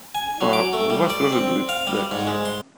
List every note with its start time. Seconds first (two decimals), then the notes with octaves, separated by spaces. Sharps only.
0.15 G#5
0.41 F#3
0.53 D6
0.73 A3
0.90 G3
1.10 D5
1.32 C4
1.69 F5
1.87 G3
2.11 G#2
2.27 G#3
2.45 C6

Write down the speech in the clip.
А, у вас тоже дует, да.